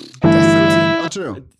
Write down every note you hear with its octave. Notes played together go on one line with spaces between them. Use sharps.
G1 G2 E3 A3 E4